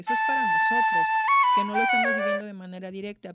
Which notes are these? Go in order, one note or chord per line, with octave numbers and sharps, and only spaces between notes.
A5
C#6
B5
G5
F#5
C#5
D5